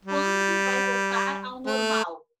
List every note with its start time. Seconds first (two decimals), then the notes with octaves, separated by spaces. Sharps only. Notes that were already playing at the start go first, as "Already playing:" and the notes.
0.05 G3
1.67 A3